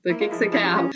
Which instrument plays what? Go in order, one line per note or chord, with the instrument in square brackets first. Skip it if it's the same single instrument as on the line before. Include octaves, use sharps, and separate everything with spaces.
[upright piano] A#3 [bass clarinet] E4
[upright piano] G#3 [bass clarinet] F4
[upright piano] F3 [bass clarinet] E4
[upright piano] G3
[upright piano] F3 [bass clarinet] E4
[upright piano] G3 [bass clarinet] C#4
[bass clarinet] C#4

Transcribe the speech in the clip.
Pra que, que você quer arma?